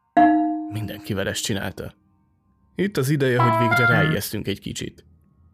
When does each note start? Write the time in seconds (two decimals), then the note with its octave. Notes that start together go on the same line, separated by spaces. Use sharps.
0.17 D#4 F5
3.39 E4
3.71 F5
3.92 D#3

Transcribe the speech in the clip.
Mindenkivel ezt csinálta. Itt az ideje, hogy végre ráijesztünk egy kicsit.